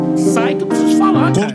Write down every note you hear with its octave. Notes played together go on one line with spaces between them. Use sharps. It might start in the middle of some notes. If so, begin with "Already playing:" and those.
Already playing: D3 F3 C4 D#4 G4
G3
A#3 D#4
C3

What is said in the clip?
sai que eu preciso falar, Quando cara.